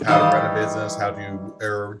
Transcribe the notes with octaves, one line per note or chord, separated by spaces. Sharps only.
D#3 E3 G3 D#5 F5